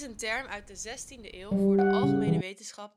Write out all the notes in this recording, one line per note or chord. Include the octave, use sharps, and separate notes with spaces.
G3
F#5
C#3
E3